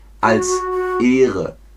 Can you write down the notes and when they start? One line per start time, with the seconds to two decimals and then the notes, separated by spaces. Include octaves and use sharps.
0.23 F#4
0.47 F#4
0.71 F#4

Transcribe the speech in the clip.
als Ehre,